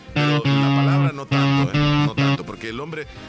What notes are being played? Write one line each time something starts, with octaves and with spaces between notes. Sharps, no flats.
D3
C#3
C#3
D3
C#3